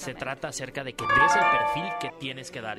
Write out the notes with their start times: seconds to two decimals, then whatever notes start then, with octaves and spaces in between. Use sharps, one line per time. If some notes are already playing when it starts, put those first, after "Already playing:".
0.99 D6
1.09 C#5
1.20 A5
1.31 F5
1.41 D5